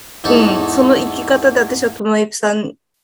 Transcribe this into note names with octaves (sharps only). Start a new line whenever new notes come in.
E2 G#2 D#4 A4 D#5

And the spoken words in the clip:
その生き方で私は友恵さん